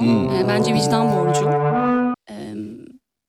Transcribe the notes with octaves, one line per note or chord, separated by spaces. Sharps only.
C3
C3
B2
D3
B3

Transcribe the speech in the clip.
Hmm. E, bence vicdan borcu. E,